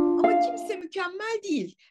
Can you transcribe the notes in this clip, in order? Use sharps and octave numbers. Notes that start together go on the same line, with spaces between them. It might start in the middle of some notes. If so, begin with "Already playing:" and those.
Already playing: D4 F4
F5